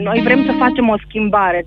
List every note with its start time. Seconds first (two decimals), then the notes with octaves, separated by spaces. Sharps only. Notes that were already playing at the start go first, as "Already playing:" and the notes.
Already playing: F3
0.17 G#3 D#4
0.45 C#4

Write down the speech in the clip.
Noi vrem să facem o schimbare.